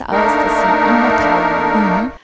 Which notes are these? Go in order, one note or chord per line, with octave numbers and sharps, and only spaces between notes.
A3 A#3 D4 D#4 A#4